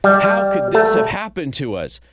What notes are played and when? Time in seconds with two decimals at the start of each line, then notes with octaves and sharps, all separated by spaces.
0.04 G3
0.74 A3